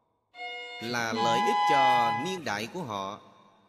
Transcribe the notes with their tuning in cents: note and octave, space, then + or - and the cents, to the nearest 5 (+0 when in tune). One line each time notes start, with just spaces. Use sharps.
B4 -15 F5 +45
G#5 +0 B5 +25